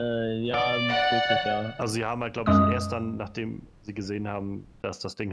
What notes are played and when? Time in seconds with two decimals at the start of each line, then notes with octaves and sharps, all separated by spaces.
0.54 D5
0.89 F#5
2.46 F#2 G#3 D#6